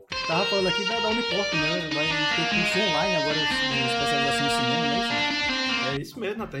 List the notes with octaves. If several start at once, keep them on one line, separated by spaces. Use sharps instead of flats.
C5
C5
A#4
A#4
A#4
D5
D#4
D#4
D4
A#3
G#3
D#4
D4
C4
A#3
D4
D4
C4
A#3